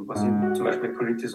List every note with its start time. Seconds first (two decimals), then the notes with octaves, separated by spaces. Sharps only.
0.15 G#2
0.42 F#4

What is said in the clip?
was ich zum Beispiel mit Colitis